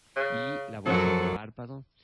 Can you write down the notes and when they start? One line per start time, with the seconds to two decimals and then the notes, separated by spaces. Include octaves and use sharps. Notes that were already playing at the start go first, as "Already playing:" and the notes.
0.17 C#3
0.86 F#2 F3 F#3 A4 F#5